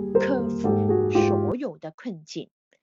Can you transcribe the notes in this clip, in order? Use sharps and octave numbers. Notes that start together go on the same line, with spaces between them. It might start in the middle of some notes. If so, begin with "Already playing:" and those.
Already playing: G3 A#3 G#4
G3 A#4 C5
A#3
G#2 G4 A4
G#2 F#4 G#4
G#2 F4 G4